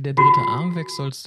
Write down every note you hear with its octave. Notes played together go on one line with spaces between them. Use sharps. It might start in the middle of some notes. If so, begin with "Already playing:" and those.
F4 F#4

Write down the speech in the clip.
der dritte Arm weg, sollst